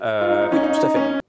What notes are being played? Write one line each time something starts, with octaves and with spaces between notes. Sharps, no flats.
F4
D#4
D#4
C#4
D#4
C#4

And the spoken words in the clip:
Euh, Oui, tout à fait.